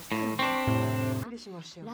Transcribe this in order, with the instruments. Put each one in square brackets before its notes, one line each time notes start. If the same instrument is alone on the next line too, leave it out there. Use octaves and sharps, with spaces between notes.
[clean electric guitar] A2
[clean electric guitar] C4 D4 [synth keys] C#6 B6
[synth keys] F2 A2 C3